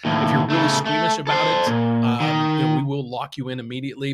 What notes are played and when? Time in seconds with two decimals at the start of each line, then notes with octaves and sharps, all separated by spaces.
0.05 D#2 A2
0.50 C#3 A3
0.86 A3
1.27 A4 C5
1.66 A#2
2.20 D#3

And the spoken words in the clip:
If you're really squeamish about it, um, you know, we will lock you in immediately.